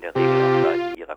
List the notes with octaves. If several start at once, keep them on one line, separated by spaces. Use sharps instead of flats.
C3 F4 G4